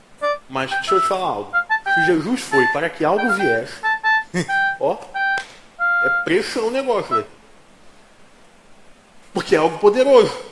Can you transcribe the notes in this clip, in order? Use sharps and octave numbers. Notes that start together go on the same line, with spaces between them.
D5
G5
E5
F5
A5
G5
A5
G5
F5
G5
A5
A5
G5
G5
F5
E5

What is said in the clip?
Mas deixa eu te falar algo. Se Jesus foi para que algo viesse, Ó, é pressão o negócio, velho. Porque é algo poderoso,